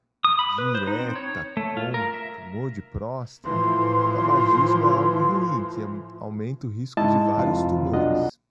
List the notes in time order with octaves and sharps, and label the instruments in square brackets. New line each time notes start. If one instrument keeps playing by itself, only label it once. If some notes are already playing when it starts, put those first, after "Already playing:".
[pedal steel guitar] D#6
B5
B4
C5
D#4
C4
C#5
A3
F4
A#4
E5
[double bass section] A2 E3 F3 [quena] C6
[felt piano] G#2 [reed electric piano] E4 D#5 A5
[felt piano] F1 F4
[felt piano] B1 D4 [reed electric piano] F4 D#5 F#5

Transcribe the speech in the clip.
direta com tumor de próstata, o tabagismo é algo ruim, que aumenta o risco de vários tumores.